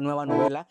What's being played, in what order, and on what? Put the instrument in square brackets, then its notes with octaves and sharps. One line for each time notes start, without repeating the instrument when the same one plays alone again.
[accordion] D3 A3 E4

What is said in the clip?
nueva novela.